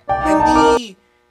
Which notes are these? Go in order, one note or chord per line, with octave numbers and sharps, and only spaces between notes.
D5 G5
D#4
D#4 A5
A#4 D6